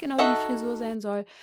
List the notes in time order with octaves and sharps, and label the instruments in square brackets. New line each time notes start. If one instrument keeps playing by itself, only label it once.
[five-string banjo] D#4 F#4 A4 E5 F#5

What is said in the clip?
genau, wie die Frisur sein soll,